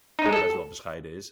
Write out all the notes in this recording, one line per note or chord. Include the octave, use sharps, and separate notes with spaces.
D#4
G#3
A4